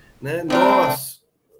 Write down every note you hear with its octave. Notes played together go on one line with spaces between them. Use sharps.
A3 C4 D4 A#4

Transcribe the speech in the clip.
né, nós,